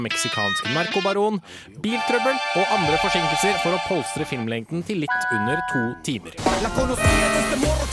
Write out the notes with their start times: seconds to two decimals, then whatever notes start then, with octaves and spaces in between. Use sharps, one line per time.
0.11 E4
0.34 D#5
0.65 A3
0.92 F4
1.92 D5 F5 G5 A5 D6
5.08 F#5 B5 F#6 G#6
6.65 F3
6.99 C#3 A3 G4 D#5 E5